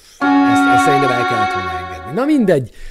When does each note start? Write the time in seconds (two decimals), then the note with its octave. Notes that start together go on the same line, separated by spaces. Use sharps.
0.21 C#4 F#4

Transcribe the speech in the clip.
ezt, ezt szerintem el kellett volna engedni. Na mindegy,